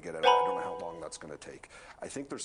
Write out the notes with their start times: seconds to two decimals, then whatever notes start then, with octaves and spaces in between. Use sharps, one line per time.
0.23 B4 C5 F#5 G#5 A#5 B5